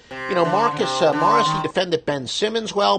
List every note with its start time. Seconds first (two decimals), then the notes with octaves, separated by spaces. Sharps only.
0.11 C3
0.45 D3
0.72 D3
0.78 C3
1.12 D3
1.45 D#3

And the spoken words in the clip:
You know, Marcus uh, Morris, he defended Ben Simmons well.